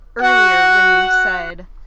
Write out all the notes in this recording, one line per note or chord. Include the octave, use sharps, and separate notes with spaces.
F#4 F#5